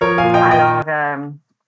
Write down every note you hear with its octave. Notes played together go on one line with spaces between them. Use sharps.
F3 A#4 C#5
F5 G#5
A#2
D#5 G5
A#2
D#5 G5